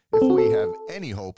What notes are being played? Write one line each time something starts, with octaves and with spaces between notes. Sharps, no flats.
A4
C4
F#4
A4